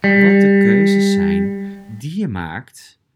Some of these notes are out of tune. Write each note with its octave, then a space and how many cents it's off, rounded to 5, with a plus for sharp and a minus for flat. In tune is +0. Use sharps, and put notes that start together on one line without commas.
G3 +20